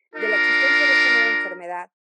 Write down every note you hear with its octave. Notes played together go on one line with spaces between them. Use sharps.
D4 F4 A#4